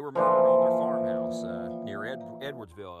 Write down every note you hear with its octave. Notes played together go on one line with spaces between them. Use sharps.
A#2 E3 F3